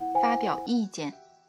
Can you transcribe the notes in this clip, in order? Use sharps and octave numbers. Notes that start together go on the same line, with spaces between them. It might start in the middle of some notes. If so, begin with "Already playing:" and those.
Already playing: E4 F#5
C5 G#5